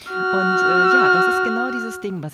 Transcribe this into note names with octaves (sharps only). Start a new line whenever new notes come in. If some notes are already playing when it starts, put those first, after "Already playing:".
F#4 F6